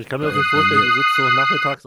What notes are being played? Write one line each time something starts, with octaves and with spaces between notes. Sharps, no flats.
D#6 F#6 C7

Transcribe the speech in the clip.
ich kann mir wirklich bei vorstellen, du sitzt so nachmittags